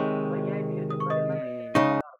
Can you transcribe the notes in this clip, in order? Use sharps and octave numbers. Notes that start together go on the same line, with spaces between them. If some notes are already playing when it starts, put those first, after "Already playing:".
Already playing: C3 D#3 G#3 C#5 C#6
D#6
C#6
D#5 D#6
C#3 G#3 D#4 C#5 C#6